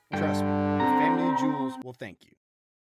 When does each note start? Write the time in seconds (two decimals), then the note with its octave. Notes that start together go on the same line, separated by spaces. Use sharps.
0.13 G2 D3 G5
0.80 C4 A#5